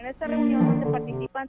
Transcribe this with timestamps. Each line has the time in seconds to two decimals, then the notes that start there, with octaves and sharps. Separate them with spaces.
0.23 A#3 D4
0.61 F3
0.65 D#3
0.85 D3
1.06 C3